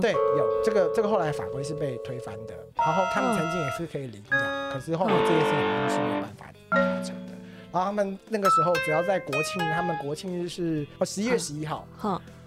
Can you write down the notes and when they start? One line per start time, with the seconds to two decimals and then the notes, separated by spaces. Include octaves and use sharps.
0.14 A4 A#4 C5 C#5 C#6
2.79 E5 F5 A#5
4.32 C#4 D#6 G#6
5.09 G2 A4
6.72 F#3 B3 C#5
8.45 E6
8.75 C5
9.33 D#5
9.59 G#4